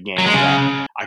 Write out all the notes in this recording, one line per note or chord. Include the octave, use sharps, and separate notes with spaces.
F#3
G#3
C#3